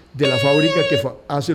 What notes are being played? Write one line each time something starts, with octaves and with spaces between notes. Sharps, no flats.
C#5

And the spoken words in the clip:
de la fábrica que hace